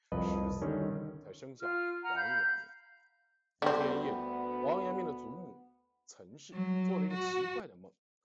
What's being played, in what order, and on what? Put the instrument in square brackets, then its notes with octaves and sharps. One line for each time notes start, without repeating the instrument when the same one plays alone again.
[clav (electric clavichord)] C2 F2 B4 D#5
D3 D#3 G3 C#4
[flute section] F4 F6
F#5 A#5 F6
F5 B5 G6
[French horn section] D2 B3 [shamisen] D3 G3 C4
[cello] F#3
F#4